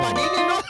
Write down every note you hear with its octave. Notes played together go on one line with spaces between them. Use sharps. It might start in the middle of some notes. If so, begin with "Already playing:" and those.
Already playing: F4
D5
D#5
F4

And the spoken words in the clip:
Panini, ¿no?